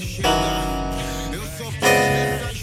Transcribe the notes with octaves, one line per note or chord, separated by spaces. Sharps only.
D#3 E3 F#3
C#2 B3 C4 D5 D#5